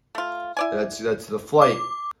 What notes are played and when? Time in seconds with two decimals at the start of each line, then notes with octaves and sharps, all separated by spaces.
0.15 A3 F4
0.57 E4 D5 G#5
1.62 D6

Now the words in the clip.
That's that's the flight.